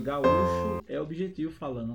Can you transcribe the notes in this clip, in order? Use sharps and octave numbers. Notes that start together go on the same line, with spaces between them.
F2 C5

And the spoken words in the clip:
Gaúcho é objetivo falando.